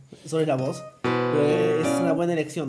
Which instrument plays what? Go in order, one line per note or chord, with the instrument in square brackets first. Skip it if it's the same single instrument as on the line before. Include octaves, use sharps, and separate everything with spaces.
[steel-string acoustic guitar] D#5
[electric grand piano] B2 [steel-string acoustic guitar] E3 B4 C5
[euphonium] F3 [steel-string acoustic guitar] C#5
[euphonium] C#4 [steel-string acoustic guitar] E4 D5 F5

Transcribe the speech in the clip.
Solo es la voz. Pero es una buena elección.